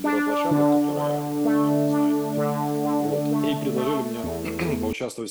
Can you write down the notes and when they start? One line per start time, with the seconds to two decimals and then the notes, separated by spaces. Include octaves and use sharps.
0.04 D4
0.51 D3
0.97 D3
1.45 A3
1.91 D4
2.37 D3
2.84 D3
3.31 A3
3.76 A3
4.23 E2